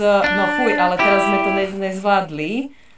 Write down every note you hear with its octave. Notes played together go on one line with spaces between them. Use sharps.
D4
E4 G4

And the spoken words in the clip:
e, no fuj, ale teraz sme to ne, nezvládli,